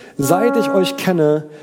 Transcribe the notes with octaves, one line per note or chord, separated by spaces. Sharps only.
C#4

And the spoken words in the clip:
seit ich euch kenne,